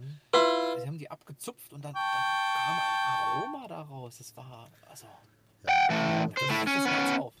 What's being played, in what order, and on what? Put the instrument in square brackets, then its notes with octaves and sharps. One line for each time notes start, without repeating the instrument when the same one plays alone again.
[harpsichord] E4 F4 [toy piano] B4 F5
[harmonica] G5 A5 C#6
[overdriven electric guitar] F#5 G5
E3 A3
C5
A3 E4
C#4
B3 C#4